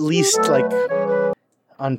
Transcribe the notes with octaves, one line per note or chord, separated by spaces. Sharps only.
G4
B2 F#3 A3 A4
B4
B4
C#3 E3 G3 C#5
B4